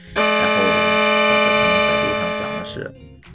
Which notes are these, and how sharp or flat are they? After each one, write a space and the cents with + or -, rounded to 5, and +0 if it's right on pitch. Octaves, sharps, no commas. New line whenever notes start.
A3 -45 D5 +20